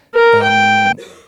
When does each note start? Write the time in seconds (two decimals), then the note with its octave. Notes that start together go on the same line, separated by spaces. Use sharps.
0.14 A#4
0.43 G5